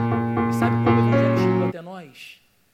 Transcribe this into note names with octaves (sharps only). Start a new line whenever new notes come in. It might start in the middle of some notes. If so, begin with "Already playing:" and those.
Already playing: A#2
A#2
A#2
A#2
A#2
C#4
F#3